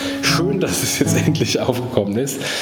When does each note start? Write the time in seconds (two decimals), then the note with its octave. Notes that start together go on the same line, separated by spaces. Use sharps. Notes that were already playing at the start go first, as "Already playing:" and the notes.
Already playing: C#4
0.26 D#2 C#3 E3
1.05 G#2 E3